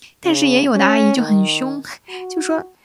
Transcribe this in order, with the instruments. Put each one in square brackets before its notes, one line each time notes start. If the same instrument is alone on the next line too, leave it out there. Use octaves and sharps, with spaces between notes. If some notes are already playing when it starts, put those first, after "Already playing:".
[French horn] C#3
C#4
D#3
F#4